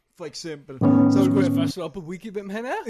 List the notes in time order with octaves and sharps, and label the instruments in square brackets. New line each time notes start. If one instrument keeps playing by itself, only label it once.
[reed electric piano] A2 D#3 B3 C#4 C#5